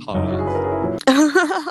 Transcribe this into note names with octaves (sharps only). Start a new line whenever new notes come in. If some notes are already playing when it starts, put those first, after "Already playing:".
F#1 F#2 C#3 D#4
E4
F#4
G#4
B4
A#4
G#4
E4
A#2 F#3